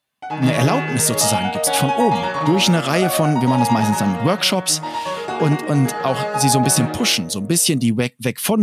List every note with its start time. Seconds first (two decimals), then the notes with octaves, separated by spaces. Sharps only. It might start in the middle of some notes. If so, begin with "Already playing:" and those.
0.22 F#5
0.30 D#3 G#5
0.42 D#3 D#5
0.53 C#3 C#5
0.64 D#3 G#4
0.75 F#4
0.88 G#4
0.99 A#4
1.05 D#5
1.10 C#5
1.15 G#3
1.20 A#3 D#5
1.33 G#5
1.44 F#5
1.55 D#5
1.66 C#4 F#5
1.77 F#5
1.88 G#5
2.00 A#5
2.11 A#3 G#5
2.22 F#3 A#5
2.34 C#3 C#6
2.41 D#3
2.45 C#3 A#5
2.57 A#2
2.94 D#5
3.02 F#5
3.08 C#5
3.13 D#5
3.24 F#5
3.36 A#5
3.47 C#4 A#5
3.58 G#5
3.62 A#3
3.69 A#5
3.78 G#3 G#5
3.92 F#3 A#5
4.04 A#3
4.14 A#3
4.26 F#3
4.38 F#3
4.53 F#3
4.68 D#3
4.83 A#2 A#5
4.94 A#5
5.05 F#3 C#5
5.16 G#3 A#4
5.28 A#3 F#4
5.40 G#4
5.51 F#4
5.62 D#4
5.73 A#3 F#4
5.85 G#3 G#4
5.96 A#4
6.00 F#3
6.07 C#5
6.14 G#3 D#5
6.34 G#5
6.41 F#5
6.52 D#5
6.63 F#3 F#4
6.76 D#3
6.86 A#2
6.98 A#2